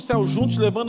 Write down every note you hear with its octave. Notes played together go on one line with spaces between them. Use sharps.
D3 G3 C4
A#2 F3 A#3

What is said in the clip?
céu juntos, levando